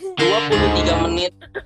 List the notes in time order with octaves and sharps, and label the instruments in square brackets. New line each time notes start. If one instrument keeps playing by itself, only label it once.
[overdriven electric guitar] D3 [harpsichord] A#4 F5
[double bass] D2 [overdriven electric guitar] G#2 [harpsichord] G#4